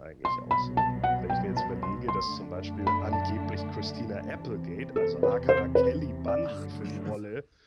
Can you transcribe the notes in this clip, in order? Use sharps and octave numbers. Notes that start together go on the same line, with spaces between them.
C2 B2 F#3 C6
B5
A5
F#5
G5
A5
C6
C6
F#2 D3 A3 D4
B5
A5
E2 C3 E3
A4
B4
C5
B4
D5
G2 D3 F#3 A3